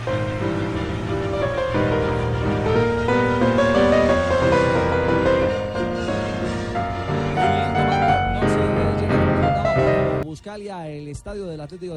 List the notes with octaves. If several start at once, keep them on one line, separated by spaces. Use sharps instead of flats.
G#1 C5
G2 E3 G3
G#1
G2 E3 G3
D5
A#1 C#5
C5
G#2 D#3 G3 B4
A#4
A#1
G#2 D#3 G3
A4
A#2 A#4
G3 B3 B4
A#2 C5
C#5
G3 B3 D5
D#5
F2 C#5
C5
C3 E3 G3 C5
B4
F2 A#4
B4
C3 E3 G3 B4
C5
G#2 C5
F3 A#3 C5
G#2 C#5
F3 A#3
F#2 F5
D3 G3 A#3
F#5
F#2 F5
F5
D3 G3 A#3 F#5
G5
F5
F#1 F#5
F2 C3 D#3 G#3
F#1
F2 C3 D#3 G#3
C#2 F5
E5
C3 D#3 G3 C4 E5
D#5